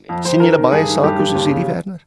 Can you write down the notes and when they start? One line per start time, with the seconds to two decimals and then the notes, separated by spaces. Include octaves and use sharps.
0.09 F2
0.25 F2 C5
0.40 D#3 A#4
0.56 D#3
0.72 G2 G#4
0.88 D#3
1.03 G2 G4
1.20 G2
1.35 D#2
1.51 C#3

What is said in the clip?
nie. sien julle baie sake soos hierdie Werner?